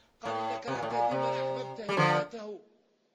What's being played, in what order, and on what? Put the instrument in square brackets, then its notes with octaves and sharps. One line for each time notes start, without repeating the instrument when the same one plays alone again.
[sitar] A2
C3
A#2
A2
A#2
C3
G3
D3 F3